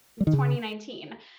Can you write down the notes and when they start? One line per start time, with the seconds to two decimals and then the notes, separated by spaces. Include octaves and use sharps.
0.20 G3
0.27 D#3
0.33 C#3